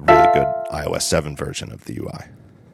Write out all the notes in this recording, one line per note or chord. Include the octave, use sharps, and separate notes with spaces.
F4 A4 E5 F5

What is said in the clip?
really good iOS 7 version of the UI.